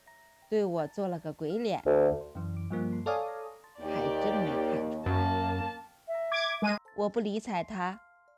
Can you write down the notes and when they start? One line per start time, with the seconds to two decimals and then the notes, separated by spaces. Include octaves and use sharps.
1.86 D2
2.35 F#2 E3
2.70 G2 F3 A#3
3.06 A4 C#5 D5 F5 G#5 D#6
3.80 D#2 G4 D5
5.06 F#2 A#3 A5
6.08 E5
6.32 D6 G#6
6.62 G#3 D#7